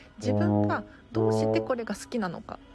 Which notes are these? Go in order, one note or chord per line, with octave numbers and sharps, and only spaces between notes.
G#2
A2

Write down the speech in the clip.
自分がどうしてこれが好きなのか